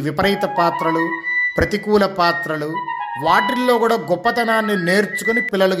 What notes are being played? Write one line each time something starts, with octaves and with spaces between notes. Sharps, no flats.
G#5
G#5
A#5
B5
C#6
B5
A#6
B6
B6
A#6
B5
A#5
G#5
A#5
B5
A#6
B6
A#6
E6
G#6
A#6
B6
B6